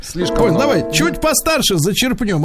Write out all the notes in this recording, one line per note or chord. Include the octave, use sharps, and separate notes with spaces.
A3 A#3 C4 E4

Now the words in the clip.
Слишком Понял, много. давай, чуть постарше зачерпнем.